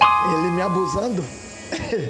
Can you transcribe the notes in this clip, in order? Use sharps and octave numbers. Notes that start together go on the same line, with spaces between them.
G#5 C6 D6 D#6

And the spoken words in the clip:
ele me abusando.